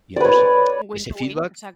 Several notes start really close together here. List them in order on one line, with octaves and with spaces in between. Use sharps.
D5 B4 C#5